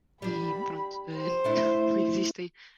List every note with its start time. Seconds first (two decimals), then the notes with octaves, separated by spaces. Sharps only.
0.22 G3 D4 B5
1.15 C5
1.44 A3 D4 E4